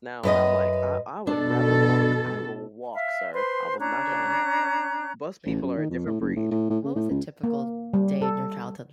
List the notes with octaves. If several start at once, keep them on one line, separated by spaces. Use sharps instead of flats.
F#2 B4 D#5
B2 D4 A4
E5 F5
B4 C5 C6
C#4 D4 A#5 F#6
A1
F#2
D#3
F2
A2
F#1
A2
A2
A2
C#3
A2
C#2
A#3
G3
A4